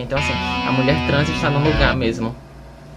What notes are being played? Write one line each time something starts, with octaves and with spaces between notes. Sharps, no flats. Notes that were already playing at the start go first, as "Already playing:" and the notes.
E2 B2
F#3
C4
C3
E2
F#3
C4
C3
E2 A2
F#3
C4